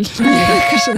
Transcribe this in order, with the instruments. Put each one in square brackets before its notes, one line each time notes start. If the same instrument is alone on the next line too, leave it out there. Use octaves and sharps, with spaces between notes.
[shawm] C#5 [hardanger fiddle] F5 C#6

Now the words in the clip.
litt lengre. Kanskje